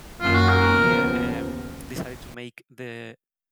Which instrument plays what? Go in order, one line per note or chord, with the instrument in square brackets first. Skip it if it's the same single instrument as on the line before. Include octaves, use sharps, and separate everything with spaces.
[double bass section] F#2 D#3 A#3 C#4 [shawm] F4
[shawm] F#4
A#4
[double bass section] D#2 C#3 F3 B3